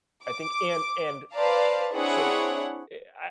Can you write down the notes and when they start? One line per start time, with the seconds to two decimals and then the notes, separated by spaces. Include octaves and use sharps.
0.25 D6
1.34 B4 C5 D5 F5 A5 A#5
1.94 C4 D4 E4 G#4 C#5 F#5